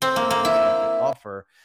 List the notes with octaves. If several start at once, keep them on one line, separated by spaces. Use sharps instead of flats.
C4
A#3
A#3
E4